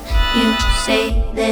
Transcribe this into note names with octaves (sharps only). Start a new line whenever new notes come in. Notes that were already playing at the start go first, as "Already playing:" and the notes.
B5 D#6 E6 F#6 A6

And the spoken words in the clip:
You say